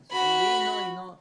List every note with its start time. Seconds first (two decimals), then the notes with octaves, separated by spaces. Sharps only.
0.12 F#4 B5